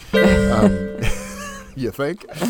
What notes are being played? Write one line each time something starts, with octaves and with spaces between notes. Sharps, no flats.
G3 A4 C5 D5 G6 B6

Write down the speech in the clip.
Um, you think?